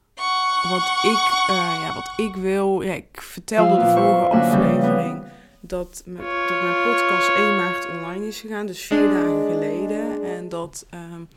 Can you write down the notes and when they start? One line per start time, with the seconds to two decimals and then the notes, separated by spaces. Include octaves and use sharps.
0.17 F#5 C#6
3.57 F3 F4 F5 E6
3.78 A#2 B3
3.96 E4 A4 C5 F5 C#6
4.32 F#2 D3 A#3 E5 G#5 F#6
4.51 C#3 E3 F3 G3 C#4 G6
4.83 B3
6.20 F4 C#5
8.91 G#3 D4